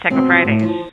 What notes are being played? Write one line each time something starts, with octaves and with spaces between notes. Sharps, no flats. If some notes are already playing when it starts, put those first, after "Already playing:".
B2 C4
F3
A2
F3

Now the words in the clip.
Second Fridays,